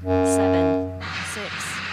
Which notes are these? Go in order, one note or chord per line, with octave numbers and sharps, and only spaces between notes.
F#2